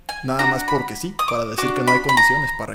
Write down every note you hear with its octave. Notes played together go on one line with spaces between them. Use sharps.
G#5
D4 F#4 A#5
B5
D#6
D6
D4 F#4 D6
B5
B5
A#5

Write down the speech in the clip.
nada más porque sí, para decir que no hay condiciones, para